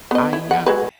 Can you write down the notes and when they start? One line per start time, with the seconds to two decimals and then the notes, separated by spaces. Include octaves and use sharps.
0.11 B3 D#5
0.33 E4
0.51 F#5
0.66 F#3 G#3 B4